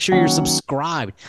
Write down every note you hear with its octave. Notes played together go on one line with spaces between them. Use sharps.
D#3 F#3 A#3 C#4 F#5